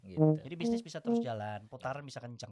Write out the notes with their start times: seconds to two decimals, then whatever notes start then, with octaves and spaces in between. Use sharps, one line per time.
0.18 D#3
0.62 A#3
1.07 A#3